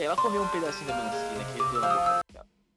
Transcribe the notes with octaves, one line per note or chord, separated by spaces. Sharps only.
D4 C6
G3
G3
A#3
G#3
C3
C3 D6
E6
F3
D#6
E6